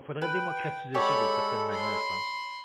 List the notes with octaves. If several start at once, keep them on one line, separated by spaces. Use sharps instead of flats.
B4 G5
G#3 G4 A4 C#5 D5 F#5 B5
B5 C6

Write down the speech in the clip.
il faudrait démocratiser ça d'une certaine manière, je pense.